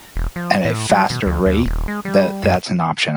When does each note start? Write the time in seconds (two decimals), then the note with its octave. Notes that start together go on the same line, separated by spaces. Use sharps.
0.16 E1
0.36 F3
0.65 A2
0.90 F#3
1.10 B2
1.26 D2
1.46 D#2
1.66 D#1
1.88 G#3
2.05 G3
2.44 F#2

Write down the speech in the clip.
at a faster rate, that that's an option.